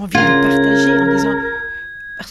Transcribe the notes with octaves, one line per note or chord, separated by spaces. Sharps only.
C#3 F4 A#4 G#6